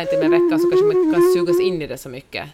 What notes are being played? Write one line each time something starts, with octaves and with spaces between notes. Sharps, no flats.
C#5
D#4
F4
D#4
F4
F#4
G#4
F#4
D#4
F4
F#4
F4
F4
F#4